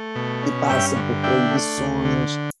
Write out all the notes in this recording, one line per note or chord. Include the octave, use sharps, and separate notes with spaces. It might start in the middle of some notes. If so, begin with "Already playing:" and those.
Already playing: A3
B2
C#4
G2 E5 G5
D3
D4 E5 G5
A3
D2
D3